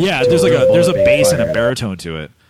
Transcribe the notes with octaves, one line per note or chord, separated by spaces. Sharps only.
B4
C5
C5
D5
C5
D5
D#5
D5